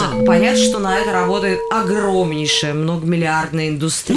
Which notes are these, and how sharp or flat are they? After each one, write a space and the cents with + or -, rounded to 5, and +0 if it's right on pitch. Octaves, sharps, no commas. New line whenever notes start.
A3 +0 B4 +40
A#4 -40 A#5 +45